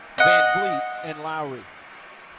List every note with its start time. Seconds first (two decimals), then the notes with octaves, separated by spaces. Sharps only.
0.18 D#5 F#5